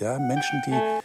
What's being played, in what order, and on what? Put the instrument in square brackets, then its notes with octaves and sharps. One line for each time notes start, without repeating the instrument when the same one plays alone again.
[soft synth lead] F#5
[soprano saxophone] G5
[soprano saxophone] A3 [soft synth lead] G#5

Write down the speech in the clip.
Ja? Menschen, die,